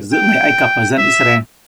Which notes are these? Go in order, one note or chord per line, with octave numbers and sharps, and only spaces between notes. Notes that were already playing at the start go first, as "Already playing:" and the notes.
G5
E5